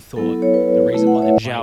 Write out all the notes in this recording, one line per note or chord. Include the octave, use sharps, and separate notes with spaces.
F#3 B3 E4 A4
A4
C#5
B4
A3 E4
F#5
E5
C#5